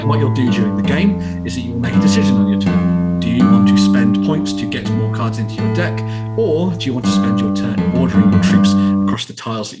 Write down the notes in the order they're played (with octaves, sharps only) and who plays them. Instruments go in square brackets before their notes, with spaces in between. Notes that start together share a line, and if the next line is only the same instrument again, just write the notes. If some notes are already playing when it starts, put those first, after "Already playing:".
Already playing: [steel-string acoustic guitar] A2
G2
F2
F2
G2
F2
G2
A2
A2
G2
F2
F2
G2
F2
G2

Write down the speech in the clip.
And what you'll do during the game is that you will make a decision on your turn. Do you want to spend points to get more cards into your deck, or do you want to spend your turn ordering your troops across the tiles that